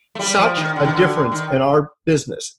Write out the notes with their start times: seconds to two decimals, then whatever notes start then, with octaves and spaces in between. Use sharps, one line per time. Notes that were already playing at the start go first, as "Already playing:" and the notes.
0.15 A3
0.19 G3
0.38 F3
0.57 D#3
0.76 D3
0.84 D#3
0.93 D3
1.32 D#3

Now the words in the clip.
such a difference in our business.